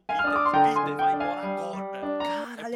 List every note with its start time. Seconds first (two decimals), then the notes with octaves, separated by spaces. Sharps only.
0.09 F5 G#5
0.19 F6
0.24 D4 D#6
0.36 D6
0.45 C6
0.53 D3 G5 A#5
0.76 G#5 C6
0.83 D3
0.99 G5
1.13 D4
1.20 F5 G#5
1.43 G3
1.73 G3
2.02 D4
2.20 A#5